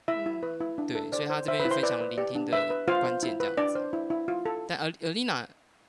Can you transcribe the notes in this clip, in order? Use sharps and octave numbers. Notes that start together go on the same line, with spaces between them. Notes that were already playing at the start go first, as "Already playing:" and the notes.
E4 E5
E4
B4
E4
D4
A4
C5 D5
C5
C5 E5
B4 B5
E4
C5 C6
B4 D5
B4
G4 D5
D4
B4 E5
B4
F4 C5 F5
C5
E4
B4
D4 D5
C5
E4
E4
F4
A4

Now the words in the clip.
嗯对，所以他这边也分享了聆听的关键这样子。但而而丽娜